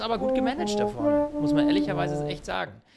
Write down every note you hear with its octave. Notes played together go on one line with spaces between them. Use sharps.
C4
G#3
D4
D4
D3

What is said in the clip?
aber gut gemanagt da vorne. Muss man ehrlicherweise echt sagen.